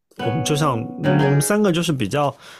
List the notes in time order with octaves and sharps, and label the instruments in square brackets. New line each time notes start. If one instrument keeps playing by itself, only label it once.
[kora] B3 C#4
C#3 F#3 G3
D#4 G#4 A#4 D5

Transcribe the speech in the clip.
我们就像嗯我们三个就是比较，